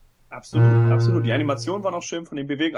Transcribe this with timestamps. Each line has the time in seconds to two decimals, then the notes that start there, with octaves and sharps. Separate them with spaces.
0.54 A#2